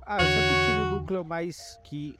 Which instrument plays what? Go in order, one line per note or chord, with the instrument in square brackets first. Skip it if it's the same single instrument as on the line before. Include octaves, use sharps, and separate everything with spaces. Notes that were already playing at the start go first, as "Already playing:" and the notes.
[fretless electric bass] E2 D3 [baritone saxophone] F#4 [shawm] C#5